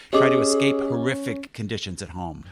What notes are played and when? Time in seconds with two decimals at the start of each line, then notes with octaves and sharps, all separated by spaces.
0.13 C#4 G4 G#4 D#5 D6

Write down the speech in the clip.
try to escape horrific conditions at home.